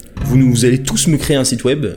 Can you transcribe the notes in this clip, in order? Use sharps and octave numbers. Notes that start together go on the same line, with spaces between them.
A1 C#3